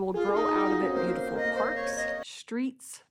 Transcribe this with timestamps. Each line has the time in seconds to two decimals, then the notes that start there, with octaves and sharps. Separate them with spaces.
0.14 F4 G#4
0.29 G#4
0.34 D#4
0.55 F#4
0.68 F4
0.81 C#4
0.90 C4
0.95 A#3 C5
1.16 C5
1.36 A#3 D#5
1.55 C5
1.75 C#5
1.96 D#5